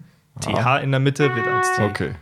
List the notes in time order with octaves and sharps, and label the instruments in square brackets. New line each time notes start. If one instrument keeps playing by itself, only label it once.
[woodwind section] F#4